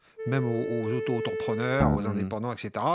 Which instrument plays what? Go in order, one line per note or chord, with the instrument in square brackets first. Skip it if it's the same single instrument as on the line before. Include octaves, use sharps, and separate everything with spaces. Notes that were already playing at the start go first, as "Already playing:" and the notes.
[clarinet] A4
[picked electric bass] D2